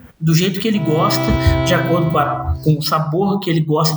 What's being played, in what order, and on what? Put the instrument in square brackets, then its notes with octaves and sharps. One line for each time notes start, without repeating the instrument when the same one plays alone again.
[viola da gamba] C3 E4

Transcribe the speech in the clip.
do jeito que ele gosta, de acordo com, a, com o sabor que ele gosta